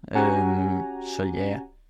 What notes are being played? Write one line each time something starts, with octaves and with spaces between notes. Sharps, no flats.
C#4 F#4 G4 F#5 G#5 A#5